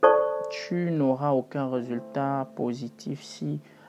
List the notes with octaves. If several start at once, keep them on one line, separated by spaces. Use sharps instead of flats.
A4 C5 D5 A5 C#6